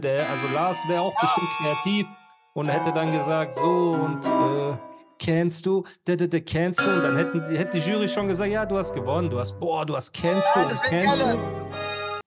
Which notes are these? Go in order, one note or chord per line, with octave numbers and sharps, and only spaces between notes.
B3 C4 E4 F5 G5 G#6
D5 A#5
A#4 F#5 G#5 A5 C#6 D6
E3 C5 F#5 G#5
C5 C#5 G#5
G#4 B4 C5 E5
C#3
F#3 G3 C4 D#4 E4 G4
B3 C#4 F6
D5
B3
E1
E5
G2 B4
D5 E5 G#5 A5 D#6
C#5 F6
G1 C#3 E3 G#3 D#5 C#6
G4
G#4 D#5 D#6 F6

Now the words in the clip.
Der, also Lars wäre auch ja. bestimmt kreativ und hätte dann gesagt, so und äh, kennst du, de, de, de, kennst du und dann hätten die, hätte die Jury schon gesagt, ja, du hast gewonnen, du hast, boah, du hast, kennst Nein, du und kennst geile, du. Das,